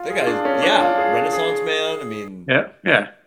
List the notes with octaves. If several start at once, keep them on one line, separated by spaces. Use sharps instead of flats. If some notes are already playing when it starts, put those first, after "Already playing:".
Already playing: F4
G#4
F4
D4
C#4
D4
F4
G#4
G#4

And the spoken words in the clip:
That guy, yeah, Renaissance man. I mean, Yeah, yeah.